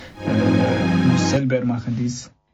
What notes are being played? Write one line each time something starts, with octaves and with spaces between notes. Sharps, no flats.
G2 F3 C4 D#4 G#5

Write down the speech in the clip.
Äh, muss selber machen dies.